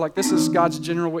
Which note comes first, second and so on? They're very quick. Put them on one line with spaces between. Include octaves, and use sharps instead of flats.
C4 B3 D#4 E3 D3